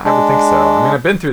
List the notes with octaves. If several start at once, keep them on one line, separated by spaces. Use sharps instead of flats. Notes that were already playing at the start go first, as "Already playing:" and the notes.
G#3 D4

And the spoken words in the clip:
I would think so. I mean, I've been through